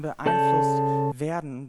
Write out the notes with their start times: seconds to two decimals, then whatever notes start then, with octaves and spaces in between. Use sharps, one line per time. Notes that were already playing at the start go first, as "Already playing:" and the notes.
0.26 C#3 A4 D5 A5 G6